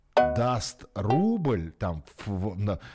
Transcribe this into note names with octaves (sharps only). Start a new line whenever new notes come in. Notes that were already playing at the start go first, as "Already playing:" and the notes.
B3 F#4 D#5
G4